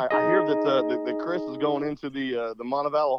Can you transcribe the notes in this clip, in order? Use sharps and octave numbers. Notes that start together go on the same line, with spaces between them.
D#4 G#4 D#5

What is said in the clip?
I, I hear that, uh, that that Chris is going into the uh, the Montevallo